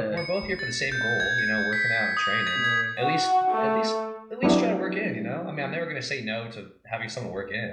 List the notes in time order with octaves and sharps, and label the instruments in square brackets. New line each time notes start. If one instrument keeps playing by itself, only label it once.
[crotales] C#7
A6
G6
G#6
C#7
B6
D#6
G#6
G#6
[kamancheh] F#4
A3
[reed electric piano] F#3 B3 D4 E4 G4